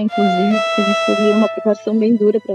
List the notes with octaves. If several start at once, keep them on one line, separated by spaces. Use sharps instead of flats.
F5
E5